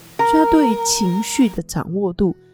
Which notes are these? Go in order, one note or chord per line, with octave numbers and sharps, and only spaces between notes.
A#4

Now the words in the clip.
所以他对于情绪的掌握度，